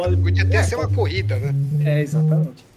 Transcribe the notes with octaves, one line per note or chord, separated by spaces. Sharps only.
F#2
G#2
G2
G#2
C#3
D3
D#3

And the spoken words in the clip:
bola Podia até É, ser uma qual- corrida, né? É, exatamente.